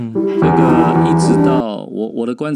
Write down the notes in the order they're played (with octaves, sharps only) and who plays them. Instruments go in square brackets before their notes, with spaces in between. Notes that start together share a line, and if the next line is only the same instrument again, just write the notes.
[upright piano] G3 [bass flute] E4
[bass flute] E4
[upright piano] E2
[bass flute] E4
[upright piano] E2 [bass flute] D4
[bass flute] E4
[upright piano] E2 [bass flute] E4
[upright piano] G3
[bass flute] C4
D4